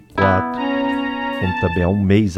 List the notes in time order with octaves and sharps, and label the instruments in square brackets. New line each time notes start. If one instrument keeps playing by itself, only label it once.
[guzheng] B3 E4
[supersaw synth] C#4 A#5
A5